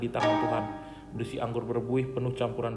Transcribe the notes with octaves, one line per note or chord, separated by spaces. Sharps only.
D#4 G4 G#5